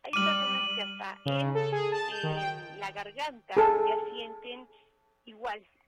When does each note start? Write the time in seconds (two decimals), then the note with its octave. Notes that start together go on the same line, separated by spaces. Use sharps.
0.13 G3 D6 F6 D#7 F#7
1.26 C#3
1.55 A4
1.72 G#4
1.92 A5
2.11 G6
2.23 D#3
2.37 G5
3.57 G#4 A4